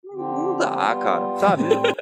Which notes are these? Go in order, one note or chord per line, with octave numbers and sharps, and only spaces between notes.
D3 F3 C4 G4
G3 B3 F4
A2 G3 C4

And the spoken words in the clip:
Não, não dá, cara, sabe?